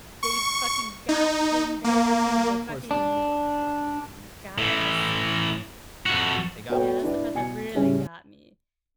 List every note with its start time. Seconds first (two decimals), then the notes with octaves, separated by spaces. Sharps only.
0.23 C#6
1.09 D#4
1.84 A#3
2.91 D4
4.58 A2 E3
6.06 F2 F#4
6.69 B3 F#4 A4 B4 C#5 G5
7.02 D4 E4 B4 D5
7.35 B2 G#5 C#7
7.75 A2 C#3 G3 C#4 E4 G#4